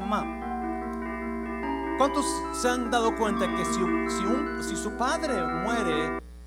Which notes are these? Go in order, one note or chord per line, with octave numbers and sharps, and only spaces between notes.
A#3 G5
E4 G4
A#3 F#5
E4 G4
A#3
E4 G4
A#3
E4 G4
C#4 A#5
E4 G4
C#4 B5
E4 G4
C#4 E6
E4 G4
C#4
E4 G4
A#3 D6
C#6
E4 G4 D6
A#3
E4 G4
A#3 E6
E4 G4
A#3 F#6
E4 G4
B3
E4 G4
B3 E6
E4 G4
B3 D6
E4 G4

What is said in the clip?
mamá. ¿Cuántos se han dado cuenta que si, si, un, si su padre muere,